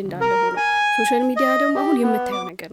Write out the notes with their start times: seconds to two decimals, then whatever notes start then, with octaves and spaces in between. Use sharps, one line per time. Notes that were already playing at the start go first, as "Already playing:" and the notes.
0.21 A#4
0.57 G#5
1.36 D#5
1.76 G4
2.03 B3
2.32 D6